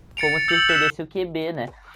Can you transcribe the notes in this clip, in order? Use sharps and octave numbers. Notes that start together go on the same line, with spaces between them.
A6 C#7 D7 F7
E6 G6 C#7 F7 F#7
E6 F#6 B6 E7 G7